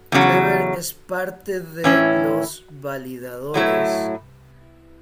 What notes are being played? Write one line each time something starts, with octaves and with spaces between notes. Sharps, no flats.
E2 C#3 F#3
A2 E3 C#4 E4
A2 F#3 A3 E4